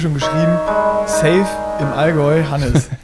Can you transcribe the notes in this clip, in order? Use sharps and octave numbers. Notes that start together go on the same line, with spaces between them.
D#3 C#5 E5
G3 G#3
D#4
A2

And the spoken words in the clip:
schon geschrieben, safe im Allgäu, Hannes.